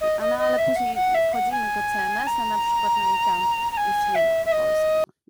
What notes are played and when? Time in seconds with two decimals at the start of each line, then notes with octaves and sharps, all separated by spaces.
0.01 D#5
0.20 D#5
0.38 D#5
0.58 E5
0.75 F#5
0.95 F#5
1.14 E5
1.32 F#5
1.51 G#5
2.27 A#5
3.71 A#5
3.77 G#5
4.15 E5
4.45 E5
4.51 D#5